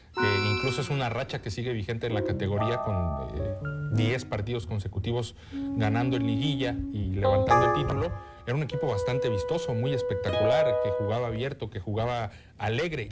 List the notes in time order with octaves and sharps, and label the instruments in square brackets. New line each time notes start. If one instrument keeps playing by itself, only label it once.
[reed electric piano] B3 F#4 [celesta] A#5 C6 F#6 [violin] E6 D7
[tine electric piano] D#4 E4 F#4 C5
C3 G3
D#5 E5 G5 A5 D6 D#6
G2 C#5
D3 F6
B3 D#4
[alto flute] C#4
[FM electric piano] C4
[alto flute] F4 [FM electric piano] G#4 D5
[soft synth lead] B4
[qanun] D#5 G#5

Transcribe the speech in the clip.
que incluso es una racha que sigue vigente en la categoría con 10 partidos consecutivos ganando en liguilla y levantando el título era un equipo bastante vistoso, muy espectacular, que jugaba abierto, que jugaba alegre.